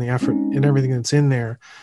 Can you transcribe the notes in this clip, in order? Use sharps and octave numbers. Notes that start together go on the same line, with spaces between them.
G#3 C4 C#4 D#4